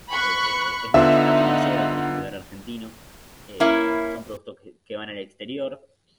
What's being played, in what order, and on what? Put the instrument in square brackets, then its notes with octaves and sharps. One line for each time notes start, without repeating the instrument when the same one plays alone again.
[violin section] B5 C#6 F#6
[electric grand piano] D3 B3 F4 [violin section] D#4 F#5 [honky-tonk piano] E5
[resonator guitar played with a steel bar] A#3 C#4 E4